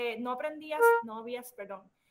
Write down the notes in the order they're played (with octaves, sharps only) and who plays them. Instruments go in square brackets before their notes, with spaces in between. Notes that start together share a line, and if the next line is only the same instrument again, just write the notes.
[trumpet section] A#4